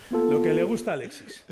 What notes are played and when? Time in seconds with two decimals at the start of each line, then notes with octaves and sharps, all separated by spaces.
0.11 A#3 B3 F4 A4